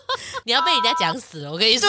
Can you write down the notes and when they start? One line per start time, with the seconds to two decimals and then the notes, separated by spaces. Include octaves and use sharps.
0.55 B5 E6 G6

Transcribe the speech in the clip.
你要被人家讲死了，我跟你说。